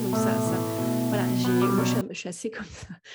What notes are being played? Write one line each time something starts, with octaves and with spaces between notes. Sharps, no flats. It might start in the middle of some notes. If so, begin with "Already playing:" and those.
Already playing: B2
A2 A3
E3
B2
B2
B2 B3
G3
B2 F#3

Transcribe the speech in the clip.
Donc ça, ça, voilà, j'ai, moi, je suis, assez comme ça.